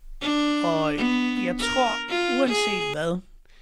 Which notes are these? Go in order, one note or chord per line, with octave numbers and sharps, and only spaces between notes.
D4
B3
A#4
F4
G#4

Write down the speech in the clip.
og jeg tror, uanset hvad,